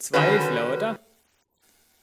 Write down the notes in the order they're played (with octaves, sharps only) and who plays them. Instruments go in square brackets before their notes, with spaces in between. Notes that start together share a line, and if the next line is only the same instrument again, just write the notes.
[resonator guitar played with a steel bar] D3 D#3 G3 C#4 F#4 B4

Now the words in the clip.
Zweifler, oder?